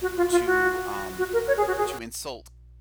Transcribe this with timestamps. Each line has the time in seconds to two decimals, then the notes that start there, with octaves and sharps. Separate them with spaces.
0.02 F#4
0.17 F4
0.31 F4
0.46 F#4
1.18 F#4
1.33 A#4
1.48 C#5
1.57 G#4
1.67 F#4
1.77 G#4